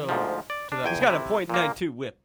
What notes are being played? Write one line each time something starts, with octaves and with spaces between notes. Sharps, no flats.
D2 G#2 F3
D5
D4
E2 G5 G#5
C3 E4
A#2 A#3